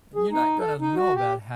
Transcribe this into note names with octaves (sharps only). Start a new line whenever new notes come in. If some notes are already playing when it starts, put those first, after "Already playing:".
G#4
D#4
A4
D#4
F#4
G4